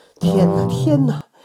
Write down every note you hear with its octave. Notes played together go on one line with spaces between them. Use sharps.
G2 F3
F3
A#2
C3
D3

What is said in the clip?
：“天哪，天哪！”